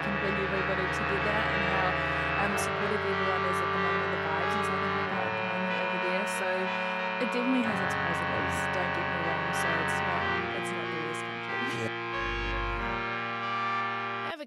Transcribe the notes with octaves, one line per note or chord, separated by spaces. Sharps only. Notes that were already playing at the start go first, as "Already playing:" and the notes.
Already playing: D#2 C#3 E3
A4
A#4
A#4
A4
A#4
F#2 D3 G3 A4
G#4
G4
G4
G#4
A2 F#3
B4
A#4
A#4
B4
A#4
F2 C#3 F#3
G4
G4
A#2 F3 G4
F#4
G4
C#5
A#2 G3
D5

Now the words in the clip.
can bring everybody together and how um, supportive everyone is at the moment and the vibes in South Africa at the moment over there. So it definitely has its positives. Don't get me wrong. So it's not, it's not the worst country. Ever